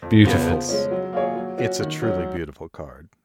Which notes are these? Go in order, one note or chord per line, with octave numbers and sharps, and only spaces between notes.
F2
C#3 F3 B3
F3
G#3 C#4
F#3
A#3 F4 G#4 C#5
F#3
C#4 F#4
D#3
F#3 C#4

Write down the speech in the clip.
Beautiful. Yeah, it's, it's a truly beautiful card,